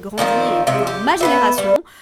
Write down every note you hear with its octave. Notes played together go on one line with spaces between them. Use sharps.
A#2 D#3 F3 C4
C3 G#3 E5
G4
B3 B4 E5
G3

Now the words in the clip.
grandi, enfin ma génération,